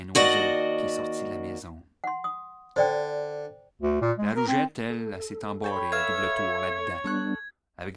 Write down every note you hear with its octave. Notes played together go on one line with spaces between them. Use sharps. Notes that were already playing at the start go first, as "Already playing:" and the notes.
D#2 F#4 D5 D#5
F#5 C6
D#6
D3 C5 D5 G5
D2
A#2
G#3
A#4
C4
A4
C#5 G5 A5 B5
B4 E5 F5 G#6
G3 B3 D4 A4 C#6 F#6